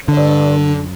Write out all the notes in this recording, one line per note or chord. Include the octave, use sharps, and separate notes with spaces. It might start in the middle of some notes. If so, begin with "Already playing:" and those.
D3